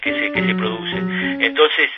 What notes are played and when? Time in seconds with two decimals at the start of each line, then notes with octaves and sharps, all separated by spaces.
0.05 D4
0.35 F#3
0.63 F3
0.92 F#3
1.21 C#4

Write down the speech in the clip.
que se, que se producen. Entonces,